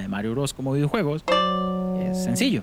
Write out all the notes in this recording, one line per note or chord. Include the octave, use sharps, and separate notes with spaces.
F#3 C5 D5